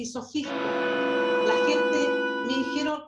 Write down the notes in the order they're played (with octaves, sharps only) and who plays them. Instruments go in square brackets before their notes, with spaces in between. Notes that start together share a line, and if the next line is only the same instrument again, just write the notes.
[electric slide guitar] C#4 E4 F4 [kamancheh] B4